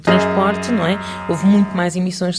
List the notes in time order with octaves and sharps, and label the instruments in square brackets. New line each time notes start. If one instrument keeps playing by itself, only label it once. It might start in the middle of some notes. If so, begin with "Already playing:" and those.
[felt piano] F#2 G#4 D#5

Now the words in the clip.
transporte, não é? Houve muito mais emissões